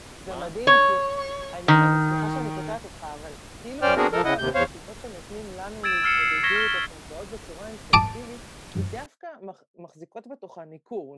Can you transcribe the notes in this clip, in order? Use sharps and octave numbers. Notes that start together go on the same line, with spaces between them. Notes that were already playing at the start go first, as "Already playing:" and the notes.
C#5
D#3
F#2 C#4 C5 D5 G5 F6
B3 C4 D4 F#4 G#4 A#4
F3 A4 A#4
C#3 E4 D#5 F#5
D#2 C3 G6
E2 C5 C#5 F5
E6 G#6 A6 D7 E7
E6 F6 C7 C#7 E7
C7
C#6 G#6 A#6 B6 E7 G7
F6 G7
A5 D6 D#6